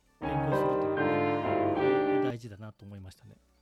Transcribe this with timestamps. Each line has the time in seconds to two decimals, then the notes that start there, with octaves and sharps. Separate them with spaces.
0.22 C#2 D#3 C#4 G#5
0.52 G3 D4 G4 C5 B5
0.97 G#2 D3 F4 G6
1.44 D2 G2 E4 F5
1.76 D4 G4 G5